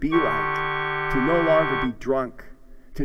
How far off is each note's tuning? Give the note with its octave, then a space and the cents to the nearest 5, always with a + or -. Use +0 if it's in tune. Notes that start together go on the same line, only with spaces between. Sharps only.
D3 +30 G4 +0 C#6 +0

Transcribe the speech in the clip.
be like to no longer be drunk, to